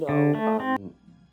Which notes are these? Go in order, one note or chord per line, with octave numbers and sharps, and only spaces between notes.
D3
A3
C4